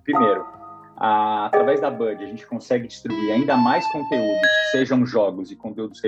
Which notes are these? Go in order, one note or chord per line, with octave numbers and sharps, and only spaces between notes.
E4 F5 D#6
G#4 D5 D#5 G5
E4
A5
D#5
G#6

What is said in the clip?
Primeiro, através da Bud, a gente consegue distribuir ainda mais conteúdos, sejam jogos e conteúdos que